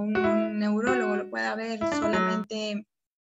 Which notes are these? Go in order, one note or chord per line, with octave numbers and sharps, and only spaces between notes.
F#4
E4
F#4
E4
D4
E4
F#3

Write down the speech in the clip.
un neurólogo lo pueda ver solamente